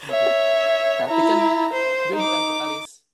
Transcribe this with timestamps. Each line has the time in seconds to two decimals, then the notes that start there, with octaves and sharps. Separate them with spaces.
0.10 C#5 E5
1.08 E4 A#5
1.73 C5
2.15 D#4 D6